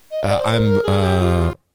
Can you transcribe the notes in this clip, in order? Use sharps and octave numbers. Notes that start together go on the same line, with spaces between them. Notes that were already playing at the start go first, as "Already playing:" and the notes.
D#5
D5
C5
A#4
A#4
G#4
G4
F4